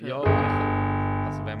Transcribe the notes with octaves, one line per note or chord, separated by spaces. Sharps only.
G1 G#4